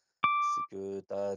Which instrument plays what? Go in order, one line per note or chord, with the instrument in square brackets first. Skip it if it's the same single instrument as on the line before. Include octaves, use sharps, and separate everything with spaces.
[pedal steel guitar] D6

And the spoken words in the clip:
C'est que